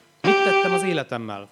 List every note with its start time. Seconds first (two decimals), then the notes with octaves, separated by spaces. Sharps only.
0.24 G4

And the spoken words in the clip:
Mit tettem az életemmel?